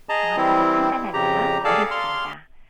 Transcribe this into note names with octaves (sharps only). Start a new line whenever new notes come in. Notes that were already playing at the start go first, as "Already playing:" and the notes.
G#4 D#5 A5 A#5
E3 G3 C4 E4
F2 C#3 G4 A#5
G#4 A4 D5 F5 A5
F5 C6 F6